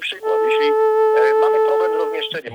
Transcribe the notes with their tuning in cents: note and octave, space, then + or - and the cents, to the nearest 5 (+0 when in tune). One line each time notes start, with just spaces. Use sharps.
A4 -10